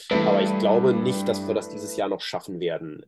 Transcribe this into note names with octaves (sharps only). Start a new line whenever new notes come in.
G2 E3 A3 B4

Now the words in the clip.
Aber ich glaube nicht, dass wir das dieses Jahr noch schaffen werden.